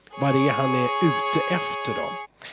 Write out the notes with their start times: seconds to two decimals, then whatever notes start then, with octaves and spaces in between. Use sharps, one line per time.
0.16 G#4 C#5